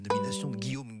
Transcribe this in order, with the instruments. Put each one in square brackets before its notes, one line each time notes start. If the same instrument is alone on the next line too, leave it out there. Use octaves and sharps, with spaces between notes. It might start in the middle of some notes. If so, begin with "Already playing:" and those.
[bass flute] G3 [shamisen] B4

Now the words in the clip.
nomination de Guillaume